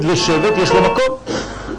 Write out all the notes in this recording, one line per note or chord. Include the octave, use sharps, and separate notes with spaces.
D#2 A3 A5
A#4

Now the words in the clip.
ושבט יש לו מקום.